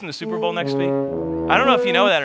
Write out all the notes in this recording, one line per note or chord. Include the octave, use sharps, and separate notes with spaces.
A3
C#3
E2
B3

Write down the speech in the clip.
in the Super Bowl next week? I don't know if you know that